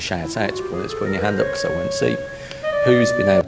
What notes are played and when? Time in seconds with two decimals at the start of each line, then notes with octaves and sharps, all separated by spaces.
0.22 E4
0.34 F4
0.47 F#4
0.60 G4
0.73 G#4
0.89 A4
1.06 A#4
1.18 B4
1.23 C5
1.39 C#5
2.63 D#5
2.72 D5